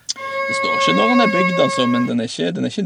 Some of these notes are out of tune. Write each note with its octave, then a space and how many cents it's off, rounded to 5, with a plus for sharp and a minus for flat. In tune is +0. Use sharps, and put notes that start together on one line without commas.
C#5 -30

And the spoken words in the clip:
det står ikke når den er bygd, altså, men den er ikke, den er ikke